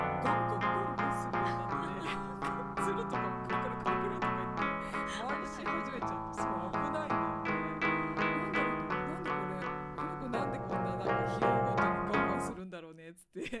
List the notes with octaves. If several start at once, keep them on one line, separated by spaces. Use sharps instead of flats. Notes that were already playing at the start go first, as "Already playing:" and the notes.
Already playing: F2 D3 F#3 B3 D4
A#2 F3 G#3 C4
A#2 F3 G#3 C4
A#2 F3 G#3 C4
A#2 F3 G#3 C4
C#3 E3 G3
C#3 E3 G3
C#3 E3 G3
C#3 E3 G3
B2 F#3 A3
B2 F#3 A3
B2 F#3 A3
B2 F#3 A3
E3 G#3 C#4
E3 G#3 C#4
E3 G#3 C#4
E3 G#3 C#4
A2 E3 G#3
A2 E3 G#3
A2 E3 G#3
A2 E3 G#3
D#3 G#3 B3 E4
D#3 G#3 B3 E4
D#3 G#3 B3 E4
D#3 G#3 B3 E4
D3 F#3 B3
D3 F#3 B3
D3 F#3 B3
D3 F#3 B3
C2 A#2 F#3 A#3
C2 A#2 F#3 A#3
C2 A#2 F#3 A#3
C2 A#2 F#3 A#3
F#2 C#3 F3 G#3 C#4
F#2 C#3 F3 G#3 C#4